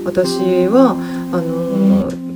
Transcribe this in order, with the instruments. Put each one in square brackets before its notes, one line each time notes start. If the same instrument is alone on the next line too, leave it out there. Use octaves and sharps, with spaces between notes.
[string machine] G3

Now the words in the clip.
私はあの